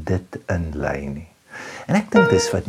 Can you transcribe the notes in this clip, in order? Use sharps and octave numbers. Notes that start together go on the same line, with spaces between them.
A#4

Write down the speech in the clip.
dit inlei nie. En ek dink dis wat